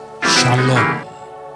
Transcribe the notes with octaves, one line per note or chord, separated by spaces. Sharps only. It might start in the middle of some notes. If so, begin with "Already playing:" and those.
E3 G3 A3 C4 E4 F4
B3 E4 F#4 G4 C5 G5
G#3 B3 D#4
C#3 E3 A#3 D#4 G4 G#4